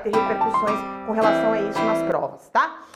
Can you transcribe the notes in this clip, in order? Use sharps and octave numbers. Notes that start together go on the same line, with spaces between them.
G3 C4 G4 B5
G5
A5
C6
G3 C4 G4 D6
E3 G3 C4 E4
E3 G3 C4 E4 B5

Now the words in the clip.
ter repercussões com relação a isso nas provas, tá?